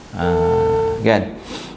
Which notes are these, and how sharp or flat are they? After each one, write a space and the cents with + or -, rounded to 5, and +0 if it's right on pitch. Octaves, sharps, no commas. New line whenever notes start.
A4 +30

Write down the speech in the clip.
Ha kan?